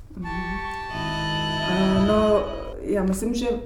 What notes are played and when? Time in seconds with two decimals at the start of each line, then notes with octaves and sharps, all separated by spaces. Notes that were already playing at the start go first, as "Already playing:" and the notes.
0.25 G4 A5 C#6
0.91 G#1 E4 D#5 F#6